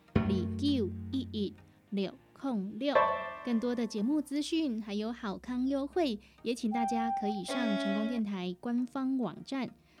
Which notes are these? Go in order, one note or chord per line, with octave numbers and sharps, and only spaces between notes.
F#2 A3
C5 D5 E5 A5 B5 C#6
G5
C#4 E5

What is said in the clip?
李九一一六空六。更多的节目资讯还有好康优惠，也请大家可以上成功电台官方网站。